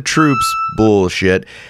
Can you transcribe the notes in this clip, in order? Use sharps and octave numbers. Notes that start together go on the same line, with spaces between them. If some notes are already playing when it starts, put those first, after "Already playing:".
E6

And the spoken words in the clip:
troops bullshit